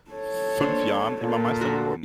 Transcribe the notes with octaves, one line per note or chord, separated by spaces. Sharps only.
A4 C#5
A#3 D4 C5
A#2 A4
D3 F#4 A#4